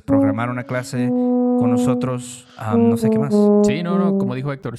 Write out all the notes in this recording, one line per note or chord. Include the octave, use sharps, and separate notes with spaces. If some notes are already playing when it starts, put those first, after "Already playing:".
C#4
B3
A#3
A3
G#3
G3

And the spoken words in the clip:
programar una clase con nosotros. no sé qué más. Sí, no, no, como dijo Héctor,